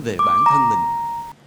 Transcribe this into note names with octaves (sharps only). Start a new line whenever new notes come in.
D6
A#5